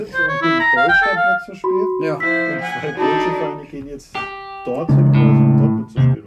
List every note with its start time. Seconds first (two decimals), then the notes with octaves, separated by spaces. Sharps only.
0.14 C5
0.28 C#5
0.41 E4
0.60 A#5
0.77 F5
0.88 G5
1.02 A4
1.16 F5
1.64 F#4 B5 C6
2.20 F3 E4 C5 E6 B6
2.60 F#5 G#5
2.97 D4 D#4 F#4 A4 A5 B5
4.15 G4
4.89 C#3 G#3 D4
5.14 A2
5.97 D#2 C3